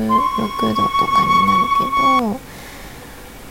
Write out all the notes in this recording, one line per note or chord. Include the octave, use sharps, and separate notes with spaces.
C6
C#6
C#6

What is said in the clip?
16度とかになるけど